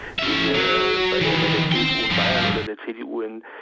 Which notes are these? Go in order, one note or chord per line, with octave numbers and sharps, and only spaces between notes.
C#4 E5
F#3
D#3 E3
C5 G5
G2 F3